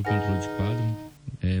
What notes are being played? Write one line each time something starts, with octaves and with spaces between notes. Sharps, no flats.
D#4 G#4 B4 F#5 G#5 F6 A#6